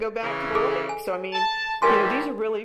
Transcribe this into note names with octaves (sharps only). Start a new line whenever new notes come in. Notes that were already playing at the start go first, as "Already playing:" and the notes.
C#3 E3
G#4 A4 D#5
G#5
A5
A2 E3 G3 A#4 G#5 C6